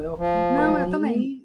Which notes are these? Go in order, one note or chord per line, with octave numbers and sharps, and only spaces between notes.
F3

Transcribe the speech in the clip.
Eu Não, eu também.